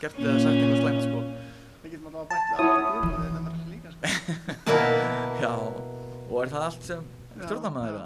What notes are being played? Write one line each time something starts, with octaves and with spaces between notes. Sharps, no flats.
A#2 C#4
A5
E4 F#4 C#5 D#6
E3
B2 A#3 E4 A#4 B4 A5